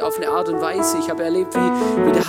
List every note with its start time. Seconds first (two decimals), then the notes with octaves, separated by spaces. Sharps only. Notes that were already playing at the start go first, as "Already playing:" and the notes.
0.02 A4
0.27 A4
0.53 F#4
0.78 E4
1.55 B3
1.80 A3
1.97 F#3
2.06 A3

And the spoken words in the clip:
auf eine Art und Weise. Ich habe erlebt, wie, wie der